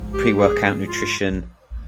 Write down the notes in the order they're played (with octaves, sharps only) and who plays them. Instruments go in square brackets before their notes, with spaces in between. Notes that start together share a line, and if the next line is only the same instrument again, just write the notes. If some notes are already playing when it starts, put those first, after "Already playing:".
Already playing: [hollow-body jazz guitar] G#2 F3
[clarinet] G4
G#4
F4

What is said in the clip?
pre-workout nutrition